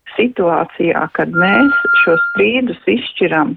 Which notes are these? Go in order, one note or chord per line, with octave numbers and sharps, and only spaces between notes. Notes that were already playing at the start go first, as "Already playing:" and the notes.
F6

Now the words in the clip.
situācijā, kad mēs šo strīdus izšķiram